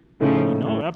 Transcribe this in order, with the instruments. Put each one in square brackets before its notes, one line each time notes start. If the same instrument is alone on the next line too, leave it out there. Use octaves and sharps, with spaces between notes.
[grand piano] A2 A3 D#4 [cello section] C#3 F3
[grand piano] A2